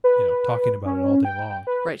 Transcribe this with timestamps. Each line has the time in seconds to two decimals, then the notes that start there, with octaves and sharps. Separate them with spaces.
0.04 B4
0.85 C#4
1.25 G5
1.67 B4